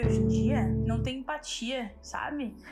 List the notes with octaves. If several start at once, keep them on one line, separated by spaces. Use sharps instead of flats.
C#2 A2 A3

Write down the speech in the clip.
hoje em dia não tem empatia, sabe?